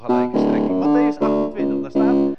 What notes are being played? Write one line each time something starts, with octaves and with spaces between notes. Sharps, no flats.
B2
D1
F#2
D3
D2
C#2
C#2